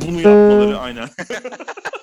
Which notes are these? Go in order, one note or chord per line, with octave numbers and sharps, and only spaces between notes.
G#3